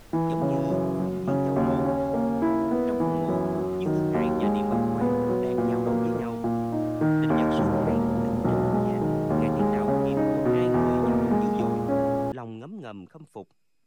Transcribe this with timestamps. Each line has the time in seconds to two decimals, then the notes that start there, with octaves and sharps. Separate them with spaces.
0.13 E3
0.41 C#3
0.70 F#2
0.99 F#3
1.27 C#3
1.56 D#2
1.85 C#4
2.13 A#3
2.42 E4
2.71 B3
3.00 E3
3.28 F#2
3.57 F#3
3.86 D#3
4.14 D#2
4.43 G#3
4.72 A#2
5.01 B3
5.29 F#3
5.58 A#2
5.86 A#3
6.15 A#3
6.44 A#2
6.72 D#4
7.01 D#3
7.30 D#2
7.58 E1
7.87 A#3
8.15 A#2
8.45 B1
8.73 G#3
9.01 D#3
9.30 D#2
9.59 G#3
9.88 C#3
10.17 D#4
10.45 B2
10.74 E2
11.03 A#3
11.31 G#3
11.59 A#2
11.88 C#4